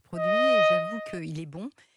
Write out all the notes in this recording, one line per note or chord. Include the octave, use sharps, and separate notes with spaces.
D#5